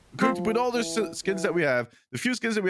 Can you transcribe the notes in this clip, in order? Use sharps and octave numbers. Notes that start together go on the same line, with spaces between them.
F3 C4
E3
E3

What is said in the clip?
We're going to put all the skins that we have, the few skins that we